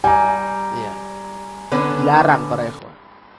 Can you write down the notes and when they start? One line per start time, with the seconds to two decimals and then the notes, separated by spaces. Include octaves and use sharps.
0.04 G3 G#5 A#5
1.72 D3 B3 C#4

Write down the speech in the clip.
Iya. Dilarang para ikhwan.